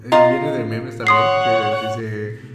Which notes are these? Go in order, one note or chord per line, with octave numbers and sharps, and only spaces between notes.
F4 D#5 A#5
C#5 F#5 C6 D#6 C7